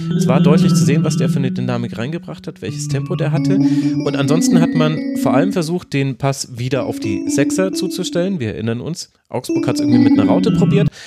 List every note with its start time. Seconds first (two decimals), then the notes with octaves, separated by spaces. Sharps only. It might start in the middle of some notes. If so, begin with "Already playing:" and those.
Already playing: E3
0.11 F#3
0.17 G3
0.35 E3
0.39 F#3
0.55 D3
0.62 E3
0.85 D3
1.04 E3
1.09 F#3
2.68 D3
2.91 C#3
3.14 D3
3.37 C#4
3.60 D4
3.83 D4
4.00 D4
4.06 C#4
4.29 B3
4.47 B3
4.51 A#3
4.75 B3
4.97 C#4
6.76 D4
6.81 C#4
7.04 E4
7.27 D4
7.73 E4
9.49 E4
9.56 D4
9.79 D4
9.92 B3
10.01 C#4
10.16 G3
10.24 F#3
10.48 E3
10.60 C#3
10.71 D3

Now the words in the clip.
es war deutlich zu sehen, was der für eine Dynamik reingebracht hat, welches Tempo der hatte. Und ansonsten hat man vor allem versucht, den Pass wieder auf die Sechser zuzustellen. Wir erinnern uns, Augsburg hat es irgendwie mit einer Raute probiert.